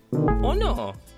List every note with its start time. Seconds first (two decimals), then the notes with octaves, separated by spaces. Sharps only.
0.13 B2 D3 D#3
0.28 G1 A2 G#4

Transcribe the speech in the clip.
¿O no?